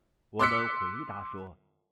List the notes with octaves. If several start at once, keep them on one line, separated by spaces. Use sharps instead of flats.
C6 D6 E6 F#6 B6 C#7